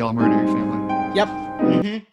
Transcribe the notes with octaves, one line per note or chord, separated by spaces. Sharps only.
G#2 G3 C4 D#4 G#5
G5
C3 G3 B3 D#4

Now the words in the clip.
I'll murder your family." Yep. Mm-hmm.